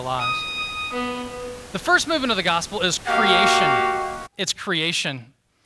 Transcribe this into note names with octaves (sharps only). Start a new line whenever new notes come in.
D#6
B3
A#3 F#4 G4 D#5 F5